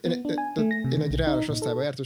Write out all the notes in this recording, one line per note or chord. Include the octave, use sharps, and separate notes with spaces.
B3
D4
G#5
A3
A#6
C3
D#3
B1
D#4
A#2
A4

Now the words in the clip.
én, én egy reálos osztályban jártam,